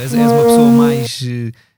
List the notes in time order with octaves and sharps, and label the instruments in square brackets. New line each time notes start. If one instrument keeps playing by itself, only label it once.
[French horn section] A#3